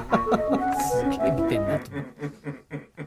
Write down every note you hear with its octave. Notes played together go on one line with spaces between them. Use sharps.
C#6
A4
D#5
C#4
F#5
G#5
B4
C#4
E5
E4
D#5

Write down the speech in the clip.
すげえ見てんなと思っ